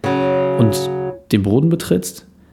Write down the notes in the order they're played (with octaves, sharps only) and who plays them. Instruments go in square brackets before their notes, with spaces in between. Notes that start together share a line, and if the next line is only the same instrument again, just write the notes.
[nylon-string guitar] C#3 F#3